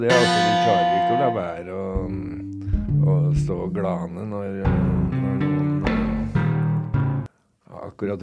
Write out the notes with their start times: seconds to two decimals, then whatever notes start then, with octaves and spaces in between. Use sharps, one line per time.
0.10 F3 B3
1.95 G2
2.73 G#3
2.88 D3
3.36 F3
4.65 G#1 E2 C3 F#3
5.12 C3
5.41 D3
5.84 G1 C3 A3
6.35 A#2 D#3 G3
6.94 A2 C#3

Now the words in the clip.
det. altså Vi klarer ikke å la være å, å stå glane når, når noen eh, Akkurat